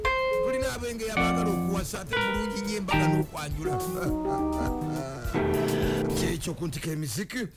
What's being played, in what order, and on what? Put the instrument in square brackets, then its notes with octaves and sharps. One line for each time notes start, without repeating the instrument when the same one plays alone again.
[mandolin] C5
[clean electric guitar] F2 D5 F#5
A#4 B4
D#3 G4 G5 A5 A#5
[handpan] F#4
F#3
D#4
G4
D#4
B3
D#3
[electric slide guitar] B2 D#3 A3 G4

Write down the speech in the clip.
tulina abengeyi abaagala okuwasa ate bulungi nyo embaga n'okwanjula kyekyo ku ntika emiziki